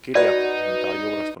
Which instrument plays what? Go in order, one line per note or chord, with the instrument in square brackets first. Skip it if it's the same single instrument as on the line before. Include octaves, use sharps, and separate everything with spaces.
[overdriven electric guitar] D#4 [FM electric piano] F#4 B4 [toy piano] D5